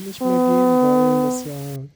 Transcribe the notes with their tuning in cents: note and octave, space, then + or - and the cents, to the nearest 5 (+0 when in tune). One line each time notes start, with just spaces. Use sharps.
B3 +35